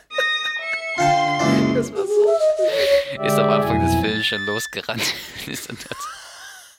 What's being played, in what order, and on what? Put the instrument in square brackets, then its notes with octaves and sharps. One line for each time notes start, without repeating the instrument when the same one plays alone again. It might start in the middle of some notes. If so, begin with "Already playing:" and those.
[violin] D#6 A#6
E5 C#7
[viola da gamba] D3 [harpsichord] F4 G5 A5 [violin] C6
[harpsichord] C#2 E3 D5 [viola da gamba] F#2 G#3 A#3
[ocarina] G4
G#4
E5
D#5
D#5
C#5
C#5
[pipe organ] D3 G#3 G4 D5 E5
F2 B2 F#3 E4 G#5
A6